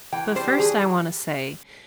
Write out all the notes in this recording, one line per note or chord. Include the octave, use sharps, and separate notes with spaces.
E3 G5
G3 C5
G4
E3 G#4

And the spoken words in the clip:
But first, I want to say